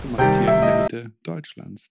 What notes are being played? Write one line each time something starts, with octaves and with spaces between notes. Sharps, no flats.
C3 D#3 G3 G5
E5
D#5